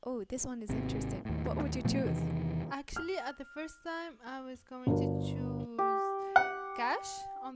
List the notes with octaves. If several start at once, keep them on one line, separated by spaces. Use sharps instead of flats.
G#1 C3
D#2 A2
A#2 F3 A3 B3
E2 C3 D#3 E3
F6
G1 D4 F#4 A#4
G4
F#5